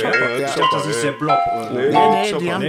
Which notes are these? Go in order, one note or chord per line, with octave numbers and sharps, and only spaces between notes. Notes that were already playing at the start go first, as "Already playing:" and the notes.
F6 G#6 A#6 C7 C#7 E7
B5 C6 B6 F7 F#7
F5 G5 E6
F5 F#5 A5 C#6